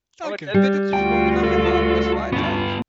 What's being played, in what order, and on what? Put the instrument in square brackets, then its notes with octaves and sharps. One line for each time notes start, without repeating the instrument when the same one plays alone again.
[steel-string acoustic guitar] G3
[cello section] D2 F4 F#4 [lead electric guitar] G5
[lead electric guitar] A4
[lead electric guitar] G2 B3 [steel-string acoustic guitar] C#3 C#5